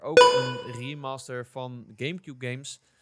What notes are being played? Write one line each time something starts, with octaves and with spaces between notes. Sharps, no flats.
B4 B5